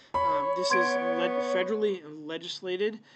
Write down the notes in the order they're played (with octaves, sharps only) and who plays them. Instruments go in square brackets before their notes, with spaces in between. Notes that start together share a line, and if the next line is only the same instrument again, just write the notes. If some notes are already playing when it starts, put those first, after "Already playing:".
[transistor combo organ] C#5 [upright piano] B5
[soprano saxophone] B3 [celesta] C6 G#6 D7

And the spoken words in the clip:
um, this is le- federally legislated,